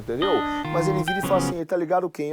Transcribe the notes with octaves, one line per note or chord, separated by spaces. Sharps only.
D4 D#5
D#3 F4
G5
C#3 F3 F#3 B3 C#4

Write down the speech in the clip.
entendeu? Mas ele vira e fala assim, ele tá ligado quem?